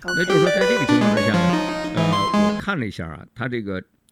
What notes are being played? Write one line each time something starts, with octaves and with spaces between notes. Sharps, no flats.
F#6
G4
D5
B4
D4
G#3
C#5
F3
D#4
E3
C6
G#3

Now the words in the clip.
那就是说，在这个情况之下呢，呃，我看了一下啊，它这个，